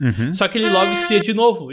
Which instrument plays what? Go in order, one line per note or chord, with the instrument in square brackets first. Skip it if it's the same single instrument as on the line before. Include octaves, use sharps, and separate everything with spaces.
[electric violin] F4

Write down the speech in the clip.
Uhum. Só que ele logo esfria de novo.